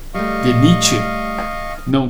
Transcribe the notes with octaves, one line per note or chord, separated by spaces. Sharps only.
G3 A3 D#5 F5 C#6